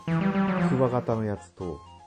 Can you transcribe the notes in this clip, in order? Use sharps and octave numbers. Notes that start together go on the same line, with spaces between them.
E3
G3
G3
F#3
F3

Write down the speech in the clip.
クワガタのやつと、